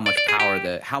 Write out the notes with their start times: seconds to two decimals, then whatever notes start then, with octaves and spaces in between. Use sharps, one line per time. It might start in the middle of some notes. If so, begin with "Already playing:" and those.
0.06 D5
0.17 D5
0.28 G#4
0.40 G4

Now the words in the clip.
much power the how